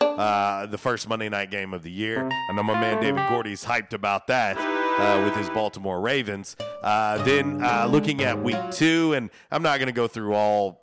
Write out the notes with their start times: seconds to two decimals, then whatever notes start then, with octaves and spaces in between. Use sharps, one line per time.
0.01 D4
2.16 C3
2.31 A#5
2.74 F4
2.92 A3
3.04 C#3
3.17 G4
4.53 D#4 E4 G4 B4
6.60 D5
7.16 G2 C#3 D#5
7.68 D3 G#3 D4
8.18 D#2 G#2 G3
8.52 F#3 F4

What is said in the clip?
uh, the first Monday night game of the year. I know my man David Gordy's hyped about that uh, with his Baltimore Ravens. Uh, then uh, looking at week two, and I'm not going to go through all